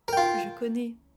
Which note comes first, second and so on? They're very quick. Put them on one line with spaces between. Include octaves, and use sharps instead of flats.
A#4 G5 F4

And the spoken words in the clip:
je connais